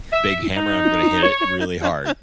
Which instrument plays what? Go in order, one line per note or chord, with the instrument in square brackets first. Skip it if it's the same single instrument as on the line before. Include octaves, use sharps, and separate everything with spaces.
[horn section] E5
D#4
C#5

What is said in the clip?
Got a big hammer. I'm going to hit it really hard.